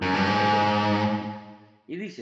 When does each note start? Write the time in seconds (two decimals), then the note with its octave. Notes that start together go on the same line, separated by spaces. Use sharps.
0.02 F#2
0.14 G2
0.27 G#2